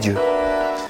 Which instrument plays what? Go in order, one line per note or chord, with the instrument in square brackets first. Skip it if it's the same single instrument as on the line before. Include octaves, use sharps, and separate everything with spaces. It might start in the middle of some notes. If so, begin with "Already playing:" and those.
[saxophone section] A#3 F#4 E5 [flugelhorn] D4 [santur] B4